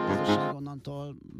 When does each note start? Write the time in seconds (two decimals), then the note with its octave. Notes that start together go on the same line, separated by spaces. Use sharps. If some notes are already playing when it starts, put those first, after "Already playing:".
Already playing: F3 G#3 C4 F4
0.09 G2
0.28 G#2